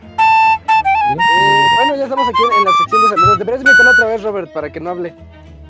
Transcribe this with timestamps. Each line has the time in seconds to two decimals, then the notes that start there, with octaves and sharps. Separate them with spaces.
0.18 A5
0.68 A5
0.85 G5
0.95 A5
1.01 G#5
1.18 A#5
2.17 B5
2.34 C6
2.43 D6
2.51 C#6
2.66 D6
2.92 D#6
3.17 E6
3.66 F#6